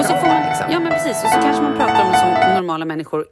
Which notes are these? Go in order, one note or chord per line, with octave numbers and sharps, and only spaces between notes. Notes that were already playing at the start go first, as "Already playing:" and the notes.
Already playing: E2 D3 B3 D4 E5 F#5
F#5
F#5
A5
F#5
E5
A5
A1 A2 A3 E4 F#5
A5
F#5
A5
F#5
E5
F#5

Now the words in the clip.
och så får man, liksom. Ja, men precis. Och så kanske man pratar om det som normala människor.